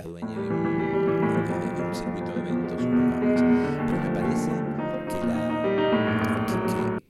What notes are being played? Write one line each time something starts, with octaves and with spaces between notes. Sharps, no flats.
A2
G3
E3
E3
G3
G3
E3
A2
F3
F2
F3
F2
F3
F3
F2
F3
E2
G#3
B2
E2
E2
G#3
E2
E2
D3
D#2
F3
A3
D#2
D3
A3
F3
D#4
C4
D#4
A#2
D#4
D#4
G3
D#4
A2
A#1
A#1
A#1
F#3
F#3
A2